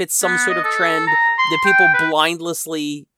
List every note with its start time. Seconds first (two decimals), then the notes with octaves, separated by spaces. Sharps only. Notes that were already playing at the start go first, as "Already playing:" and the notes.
0.23 B3
0.50 D#5
0.65 A4
1.08 A#5
1.39 C6
1.65 G5
1.94 B4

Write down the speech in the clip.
it's some sort of trend that people blindlessly,